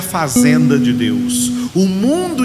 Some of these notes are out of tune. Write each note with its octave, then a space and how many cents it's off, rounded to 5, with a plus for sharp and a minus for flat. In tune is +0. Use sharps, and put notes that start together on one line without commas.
B3 -10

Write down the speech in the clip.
fazenda de Deus. O mundo